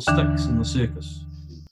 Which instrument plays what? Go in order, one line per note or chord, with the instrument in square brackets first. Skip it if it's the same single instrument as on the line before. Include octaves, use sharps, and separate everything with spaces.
[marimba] D#2 D3 E3 D4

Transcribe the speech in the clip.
sticks in the circus.